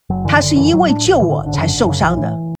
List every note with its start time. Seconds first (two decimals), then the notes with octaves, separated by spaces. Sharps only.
0.10 F#1 F#3
0.25 F#2 D3 E3
0.41 F#1 D3
0.57 F#2 D3 E3
0.73 A1 F#3
0.89 A2 D4
1.05 A1
1.21 A2 E3
1.29 D3
1.38 G#1
1.46 D3
1.53 F#2 C#3
1.69 G#1
1.86 F#2 C#3
2.01 B1 E3
2.17 A2